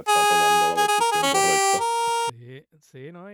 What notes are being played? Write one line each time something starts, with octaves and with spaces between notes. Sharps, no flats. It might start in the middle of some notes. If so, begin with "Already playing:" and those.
G#4
G#4
G#4
A#4
G#4
C#4
G4
A#4